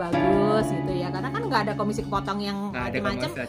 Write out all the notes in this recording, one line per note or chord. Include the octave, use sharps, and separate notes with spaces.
C#3 D4 E4 F4